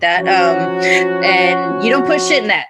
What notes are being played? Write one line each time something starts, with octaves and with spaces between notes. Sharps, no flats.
F3 F#3 C#4 F#4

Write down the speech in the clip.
that. Um, and you don't put shit in that.